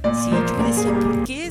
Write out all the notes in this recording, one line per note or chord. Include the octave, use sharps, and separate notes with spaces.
A#2 D5
F3 A#3 C5
A#2 A#4
G#4
G3 A#3
G4